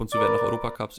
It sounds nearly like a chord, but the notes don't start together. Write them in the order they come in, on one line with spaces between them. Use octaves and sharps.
D5 A#4 B4